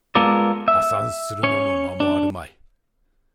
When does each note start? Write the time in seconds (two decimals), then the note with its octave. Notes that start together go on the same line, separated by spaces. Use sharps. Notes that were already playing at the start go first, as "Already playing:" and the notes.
0.15 G#3 B3 F4 A4 A#4 D5
0.68 E5
1.43 C#4 C#5
2.00 D4